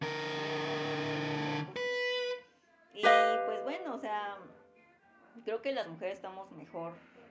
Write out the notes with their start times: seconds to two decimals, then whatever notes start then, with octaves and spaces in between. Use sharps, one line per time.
0.02 D3 A#4
1.76 B4
3.03 G4 B4 D#5 F5